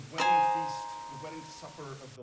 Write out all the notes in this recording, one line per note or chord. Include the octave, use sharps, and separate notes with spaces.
D#4 C5 G#5